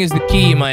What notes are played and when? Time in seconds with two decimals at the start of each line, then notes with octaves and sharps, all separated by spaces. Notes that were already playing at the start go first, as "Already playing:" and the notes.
0.11 G4
0.20 B4
0.30 C3 G4
0.44 G4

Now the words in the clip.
is the key, in my